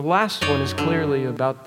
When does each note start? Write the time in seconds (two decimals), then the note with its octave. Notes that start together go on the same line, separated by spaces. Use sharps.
0.41 F#2 D#4 C#5 D5
0.78 D3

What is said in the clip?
last one is clearly about